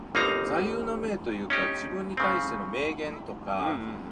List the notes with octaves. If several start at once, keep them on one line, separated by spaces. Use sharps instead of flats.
G1 A#3 C4 D#4 F5 A#5
C#4 D#4 G4
C#3 C4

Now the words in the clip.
座右の銘というか自分に対しての名言とか、